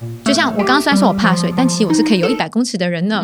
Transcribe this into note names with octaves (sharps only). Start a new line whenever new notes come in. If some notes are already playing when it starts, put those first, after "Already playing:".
Already playing: A#2
A3
G4
G3
F3
F3
D#4
A4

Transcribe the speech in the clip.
就像我刚刚虽然说我怕水，但其实我是可以游一百公尺的人呢。